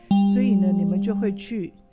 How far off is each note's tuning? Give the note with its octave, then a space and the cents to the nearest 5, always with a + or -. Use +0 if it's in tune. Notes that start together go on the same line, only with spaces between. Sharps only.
G3 +25